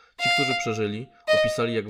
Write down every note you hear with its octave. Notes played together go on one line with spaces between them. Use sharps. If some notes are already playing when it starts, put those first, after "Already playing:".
F5
D#5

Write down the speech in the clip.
Ci, którzy przeżyli, opisali jak